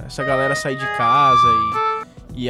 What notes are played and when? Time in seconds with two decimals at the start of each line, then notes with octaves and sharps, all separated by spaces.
0.20 D#5
0.81 G#4
1.00 D6
1.74 A4